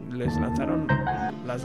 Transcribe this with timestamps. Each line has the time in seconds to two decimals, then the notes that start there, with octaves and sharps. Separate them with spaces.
0.25 D#2 A#3 A5
0.58 C#4 D#4
0.89 C#2 C5 A#5 G6
1.07 F#5 G#5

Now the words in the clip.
les lanzaron, las